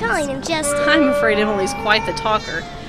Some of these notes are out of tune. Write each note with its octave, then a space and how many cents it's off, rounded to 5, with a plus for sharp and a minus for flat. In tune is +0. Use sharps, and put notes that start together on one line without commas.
D4 -20
C#4 -45
A4 +45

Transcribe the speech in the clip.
We're calling him Justin. I'm afraid Emily's quite the talker.